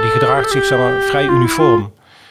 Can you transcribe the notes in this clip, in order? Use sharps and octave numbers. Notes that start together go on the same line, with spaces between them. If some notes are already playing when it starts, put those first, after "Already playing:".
Already playing: A4
G4
A4
G4
F4
E4
F4